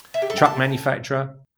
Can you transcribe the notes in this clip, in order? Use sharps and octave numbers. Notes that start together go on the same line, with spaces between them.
E5
G4
A4
G5
A5